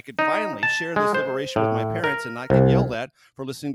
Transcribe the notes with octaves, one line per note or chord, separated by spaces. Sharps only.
D#4
A5
G#3
C5
A2
A#4
C2